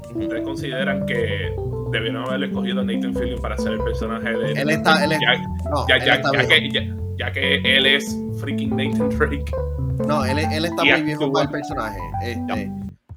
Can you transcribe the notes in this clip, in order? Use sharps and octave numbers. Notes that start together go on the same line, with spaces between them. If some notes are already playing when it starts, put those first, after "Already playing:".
Already playing: D5
E4
E4
D3
E5
G3
D5
D3 D5
B4
F#2
B4
B1 A4
G4
B2
A4
B2 A4
C4
G3
G3
G3
C4
C2 B4
C2
A3 B4
C5
C2 B4
A3
A3
B4
D3 C5
A3
E5
F#3 G5
A5
D3
A5
F#3
E2
E5
B2 F#5
G5
B2
F#5
A3 E5
D5
B2
A4
A3
F#2
F#2
F#2
F#3 B4
A3 B4
G4
A3 A4
A3
A2
A3
A2 G4
A4
A3
B4
D2
D2
C5
D2 B4
C3
A3 C5
G5
F#2
A5
A3 G5
E4
B5
D4 A5
D3
D4
D4 E5
F#5
G1 G5
A5
G1
B5
F#2 G5
B3
G3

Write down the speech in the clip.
¿Ustedes consideran que debieron haberle escogido a Nathan Fillion para ser el personaje de Él está- él es- ya, que, ya, ya que él es freaking Nathan Drake. No, él, él está muy viejo para el personaje. Este,